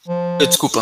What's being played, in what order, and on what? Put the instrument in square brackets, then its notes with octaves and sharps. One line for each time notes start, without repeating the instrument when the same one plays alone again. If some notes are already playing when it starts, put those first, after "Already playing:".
[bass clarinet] F3